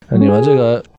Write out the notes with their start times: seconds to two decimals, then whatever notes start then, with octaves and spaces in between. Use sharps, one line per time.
0.13 F#3
0.21 C#4
0.29 G#4